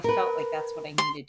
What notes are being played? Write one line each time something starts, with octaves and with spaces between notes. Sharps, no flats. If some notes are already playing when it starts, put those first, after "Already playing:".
A#4 B4
C6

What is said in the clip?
felt like that's what i needed